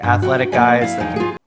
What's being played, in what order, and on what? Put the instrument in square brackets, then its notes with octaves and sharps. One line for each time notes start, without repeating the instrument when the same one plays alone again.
[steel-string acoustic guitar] G2
F#4 G5
A#3 A#4 D5 D#5 G#5
E4 F5
E2 G#3 D#4 G5
F4 G#4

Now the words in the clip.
athletic guys that can